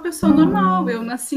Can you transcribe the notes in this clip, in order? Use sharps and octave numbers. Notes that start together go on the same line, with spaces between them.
G3
C#4
F3
C4
F#3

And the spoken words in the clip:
pessoa normal. Eu nasci